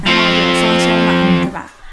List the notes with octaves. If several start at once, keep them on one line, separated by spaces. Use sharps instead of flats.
F3 C4